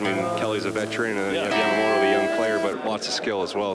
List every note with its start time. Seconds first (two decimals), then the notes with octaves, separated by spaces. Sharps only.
0.05 A2
1.51 F#3 E4 G4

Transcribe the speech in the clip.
I mean, Kelly's a veteran, and Yeah. you have Yamamoto, the young player, but lots of skill as well.